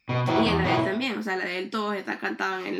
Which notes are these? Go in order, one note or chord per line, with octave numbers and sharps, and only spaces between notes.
B2
F#3 B3 E4
E2
B2 F#3 B3 E4